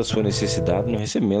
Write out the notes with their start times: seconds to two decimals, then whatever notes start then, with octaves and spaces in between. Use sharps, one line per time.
0.09 A2
0.19 C3
0.29 E2